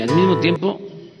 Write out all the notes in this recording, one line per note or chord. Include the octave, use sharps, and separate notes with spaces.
A2 E3 B4